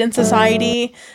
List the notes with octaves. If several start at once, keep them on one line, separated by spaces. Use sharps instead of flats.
G#2 F#3 A3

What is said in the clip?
in society